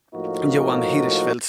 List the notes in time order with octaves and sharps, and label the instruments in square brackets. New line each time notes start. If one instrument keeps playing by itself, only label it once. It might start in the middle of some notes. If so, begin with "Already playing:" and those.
[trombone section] A2 F3 A#3 D#4 F#4